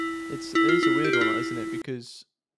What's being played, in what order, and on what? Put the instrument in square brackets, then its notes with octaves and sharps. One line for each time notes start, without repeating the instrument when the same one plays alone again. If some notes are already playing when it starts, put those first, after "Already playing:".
Already playing: [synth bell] E4
E4
F4
E4
G4
F4
E4